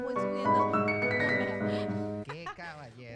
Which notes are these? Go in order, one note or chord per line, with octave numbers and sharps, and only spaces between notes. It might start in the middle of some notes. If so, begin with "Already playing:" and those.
Already playing: B3
G3 C#6
G#2 B5
C#6
G#2 E6
C#7
B3 C#7
B6
A#6
G3 B6
G#2
G#2